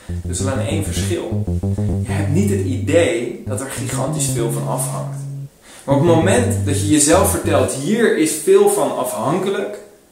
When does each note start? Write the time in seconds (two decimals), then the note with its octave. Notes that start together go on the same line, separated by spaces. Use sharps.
0.09 F2
0.25 F2
0.40 G2
0.56 G#2
0.71 G2
0.86 F2
0.96 F2
1.02 G2
1.32 G#2
1.47 F2
1.63 G2
1.78 G#2
1.89 F2
1.93 G2
2.09 G2
3.47 G#2
3.78 A#2
3.93 C3
4.07 D#3
4.18 C#3
4.29 C3
4.39 C#3
5.91 C3
6.07 A#2
6.22 G#2
6.38 G2
7.13 F2
7.44 G2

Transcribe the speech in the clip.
Dus er is alleen één verschil. Je hebt niet het idee dat er gigantisch veel van afhangt. Maar op het moment dat je jezelf vertelt, hier is veel van afhankelijk,